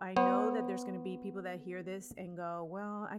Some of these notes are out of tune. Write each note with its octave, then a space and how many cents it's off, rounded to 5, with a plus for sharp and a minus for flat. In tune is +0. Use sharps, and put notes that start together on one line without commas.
B3 +0 C5 +40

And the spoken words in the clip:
I know that there's going to be people that hear this and go, well, I